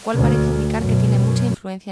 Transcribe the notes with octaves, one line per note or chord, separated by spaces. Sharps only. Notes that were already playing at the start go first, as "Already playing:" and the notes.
D2
F#2 B2
F#2